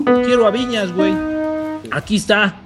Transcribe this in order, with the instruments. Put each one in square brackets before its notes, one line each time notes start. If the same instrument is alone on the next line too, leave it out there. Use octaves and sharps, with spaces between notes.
[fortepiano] B3
[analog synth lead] D#4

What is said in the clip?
quiero a Viñas, güey. Aquí está.